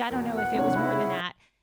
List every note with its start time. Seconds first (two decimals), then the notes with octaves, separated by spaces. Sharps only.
0.10 E2 B2 A#4
0.37 F#5
0.55 C#2 A2 C3 D4 C#5
0.76 C#3 D#4 E4 B5
0.88 C#4 G#4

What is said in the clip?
I don't know if it was more than that